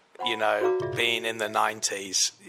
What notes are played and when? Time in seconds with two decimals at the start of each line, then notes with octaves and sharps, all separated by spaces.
0.19 C5 F#5 G#5 B5
0.61 F#4 B4 D5 F5 A#5 D6
0.82 F4 G#4 D5 E5
1.45 E5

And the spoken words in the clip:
you know, being in the 90s